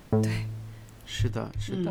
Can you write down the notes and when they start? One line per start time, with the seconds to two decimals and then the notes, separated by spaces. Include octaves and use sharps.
0.13 A2